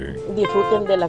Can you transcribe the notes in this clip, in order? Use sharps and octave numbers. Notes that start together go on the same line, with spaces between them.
A4
F4 C5
G#4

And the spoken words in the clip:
disfruten de la